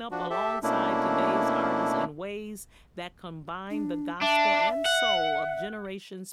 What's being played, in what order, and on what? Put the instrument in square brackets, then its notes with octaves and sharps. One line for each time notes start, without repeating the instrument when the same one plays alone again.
[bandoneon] F3 D4 F#4
G4 A4 E5
B2 A3 A#3 C#4 D4 E4
[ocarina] D4
[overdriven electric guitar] D4 [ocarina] E5
[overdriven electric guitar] F#5